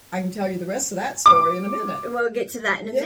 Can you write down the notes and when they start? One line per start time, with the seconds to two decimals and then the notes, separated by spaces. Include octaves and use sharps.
1.26 D6